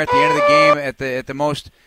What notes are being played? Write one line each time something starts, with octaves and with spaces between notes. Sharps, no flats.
B4
D5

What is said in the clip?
at the end of the game at the at the most